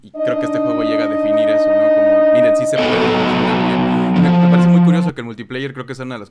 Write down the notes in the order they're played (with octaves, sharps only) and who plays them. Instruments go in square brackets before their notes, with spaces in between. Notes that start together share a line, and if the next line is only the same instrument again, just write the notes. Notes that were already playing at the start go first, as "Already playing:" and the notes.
[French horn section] D4 D#4 D#5
[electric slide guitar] F#3 B3 A4 D#5
F3